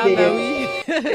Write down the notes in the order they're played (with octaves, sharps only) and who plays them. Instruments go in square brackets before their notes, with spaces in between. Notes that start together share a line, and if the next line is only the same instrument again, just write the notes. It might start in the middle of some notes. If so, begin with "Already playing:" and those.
Already playing: [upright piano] A#3 [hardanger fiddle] G4
[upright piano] F#4
C#5
C#5